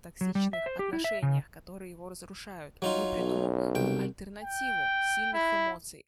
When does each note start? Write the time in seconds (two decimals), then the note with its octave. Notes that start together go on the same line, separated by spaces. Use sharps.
0.21 F#3
0.35 G3
0.53 E5
0.66 C5
0.79 G4
0.93 E4
1.04 E5
1.23 C#3
2.82 F#3 D#4 F4
3.17 B1
3.75 C2 G5
4.43 G5
5.34 E4